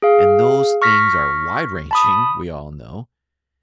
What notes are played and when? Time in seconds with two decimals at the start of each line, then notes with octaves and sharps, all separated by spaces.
0.02 G#4 F5
0.82 C#6 F6 A#6 B6
1.91 A5 B5 D#6